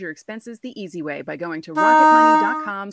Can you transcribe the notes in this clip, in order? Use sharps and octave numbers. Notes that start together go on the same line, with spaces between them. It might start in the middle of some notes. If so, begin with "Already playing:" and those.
D#4